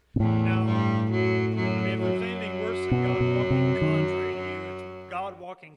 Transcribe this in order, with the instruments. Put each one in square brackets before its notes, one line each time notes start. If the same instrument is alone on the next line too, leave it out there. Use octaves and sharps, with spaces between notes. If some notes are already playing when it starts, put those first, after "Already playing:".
[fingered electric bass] B2
[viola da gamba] E2 E3 [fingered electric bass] A2
[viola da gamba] G2 G3
F#2 F#3
F#2 F#3
F#2 F#3
[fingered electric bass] B2
B2
C3
D#3